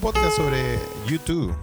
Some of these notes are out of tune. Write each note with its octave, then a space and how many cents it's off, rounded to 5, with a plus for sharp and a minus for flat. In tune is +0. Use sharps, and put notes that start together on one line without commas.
G#4 +45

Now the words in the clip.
podcast sobre YouTube,